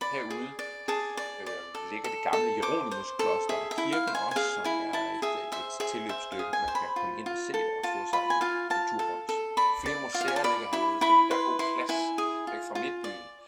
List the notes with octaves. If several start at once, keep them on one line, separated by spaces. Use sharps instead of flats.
D5 B5
G#4
D5
G#4 A5
D5
D5
A4
A4
A4
C5 D6
C5
A4
G#4 E5
E5
E4
F5
C5
G#5
G#5
G#4 F5
E4 G#5
E4 A5
G#4 E5
C5 E5
G#4 E5
C5 E5
F5
G#4
G#5
C5
B5
F4
F4
A4
F4 A5
F4 B5
G#5
F4 F5
F4 A5
A4
A4
D5 B5
D5
F4
F5
G#5
A5
D5 B5
E4 B5
E4 B5
B4 C6
E4 C6
E4 G#5
G#4
F4
F4
D5